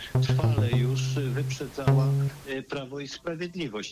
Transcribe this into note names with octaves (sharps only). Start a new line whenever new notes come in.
C3
C3
A#2
A2
C3
C#3